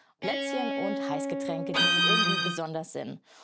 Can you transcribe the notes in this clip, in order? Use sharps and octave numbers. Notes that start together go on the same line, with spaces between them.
C#4
F3 D#6 G6